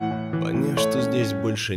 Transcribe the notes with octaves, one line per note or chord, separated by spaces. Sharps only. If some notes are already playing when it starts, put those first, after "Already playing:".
Already playing: A2 E3 F#5
A2
E3
A2
A3 C#5
C#4
C#4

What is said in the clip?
Поняв, что здесь больше